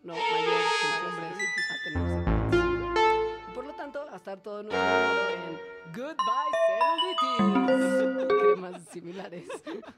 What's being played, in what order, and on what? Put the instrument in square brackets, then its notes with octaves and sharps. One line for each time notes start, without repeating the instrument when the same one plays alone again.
[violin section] A4 A#4
[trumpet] G#4
[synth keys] B6
A6
F2
A1
F4
A4
[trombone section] F#2 [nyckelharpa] A#4
[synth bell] C6
E5
B5
F#7
D#6
G3
C4
C5
G#4